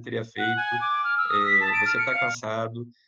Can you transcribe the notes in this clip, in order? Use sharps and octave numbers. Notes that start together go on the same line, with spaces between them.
F#5
G#5
D6
F6
E6
D#6
B6
A5
D7
F6
C#7
F5